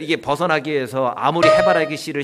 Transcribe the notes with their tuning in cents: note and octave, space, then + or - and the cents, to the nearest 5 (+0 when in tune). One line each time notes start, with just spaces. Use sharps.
D#5 +0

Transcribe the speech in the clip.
이게 벗어나기 위해서 아무리 해바라기 씨를